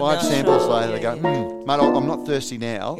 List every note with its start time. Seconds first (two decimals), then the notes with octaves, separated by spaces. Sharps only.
0.22 A#3 D#4 E5
0.46 F4 F#4 G#4 A4 C5 C#5
1.23 A3 F4 C#5 F5 A#5
1.81 B3 D4 D#4 F4 A5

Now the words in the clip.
Five samples sure. later, they go, hmm, mate, I'm not thirsty now.